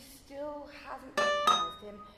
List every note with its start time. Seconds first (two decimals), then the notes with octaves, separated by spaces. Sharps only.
1.17 D5
1.47 D#6